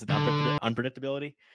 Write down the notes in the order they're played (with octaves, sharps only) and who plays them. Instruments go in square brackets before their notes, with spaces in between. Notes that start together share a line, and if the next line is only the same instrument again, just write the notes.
[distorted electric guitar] D3